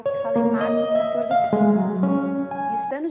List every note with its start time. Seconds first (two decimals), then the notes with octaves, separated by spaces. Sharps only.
0.06 C#5
0.36 A#3
0.61 D#5
0.95 E5
1.31 F5
1.53 G#3
1.75 F#3
2.03 C#4
2.51 G#5